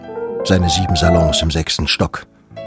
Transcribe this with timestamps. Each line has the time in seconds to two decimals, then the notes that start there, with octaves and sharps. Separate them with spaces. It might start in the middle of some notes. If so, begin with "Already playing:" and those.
0.08 A4
0.16 A#4
0.29 F#3 A3
0.40 C5
0.62 D3 G5
0.75 F#5
0.88 F5
1.01 F#3 A3 E5
1.13 D#5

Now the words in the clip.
Seine sieben Salons im sechsten Stock.